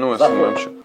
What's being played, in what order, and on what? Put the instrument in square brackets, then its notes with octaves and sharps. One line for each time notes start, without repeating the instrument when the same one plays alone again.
[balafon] C4 A#4 [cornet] C#5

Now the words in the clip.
ну, заходит, СММщик.